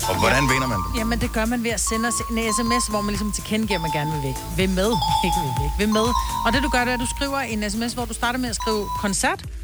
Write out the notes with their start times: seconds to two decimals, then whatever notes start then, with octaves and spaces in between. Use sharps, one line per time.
0.04 A5
0.19 A#5
0.34 C6
0.49 D6
1.87 C#6
2.49 C6
3.71 A5
4.92 A5
5.02 G#5
5.11 A5
5.92 C6
6.03 B5
6.15 A#5
8.60 B5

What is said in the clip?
Og hvordan vinder man dem? Jamen, det gør man ved at sende os en sms, hvor man ligesom tilkendegiver, at man gerne vil væk. Vil med. Ikke vil væk. Vil med. Og det du gør, det er, at du skriver en sms, hvor du starter med at skrive koncert.